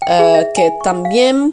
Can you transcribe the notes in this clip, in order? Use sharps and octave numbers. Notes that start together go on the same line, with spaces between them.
G5
G#4
E5
G#5
C#6
F5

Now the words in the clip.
uh, que también